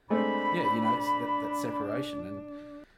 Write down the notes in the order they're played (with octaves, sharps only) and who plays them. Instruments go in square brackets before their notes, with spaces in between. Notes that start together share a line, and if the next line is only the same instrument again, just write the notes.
[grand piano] G#3 A3 C4 [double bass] D4 [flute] B5